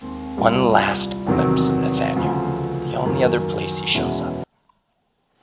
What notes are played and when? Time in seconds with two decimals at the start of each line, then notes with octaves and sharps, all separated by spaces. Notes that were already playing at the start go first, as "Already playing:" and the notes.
Already playing: D#2 D#3 G#3 C4
0.37 C2 A#2 G3
1.27 E2 C3 D#3 F#3
2.16 D2 C#3 F3
3.06 F#2 D#3 F#3 A#3
3.94 E2 B2 G#3 C#4 E4